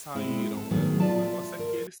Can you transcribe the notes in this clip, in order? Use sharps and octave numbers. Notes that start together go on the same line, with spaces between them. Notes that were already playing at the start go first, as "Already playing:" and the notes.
G#3 C4 E4
A4
A2 D#3 F#3 B3 G#4
F4 D5 E5 A5
A#4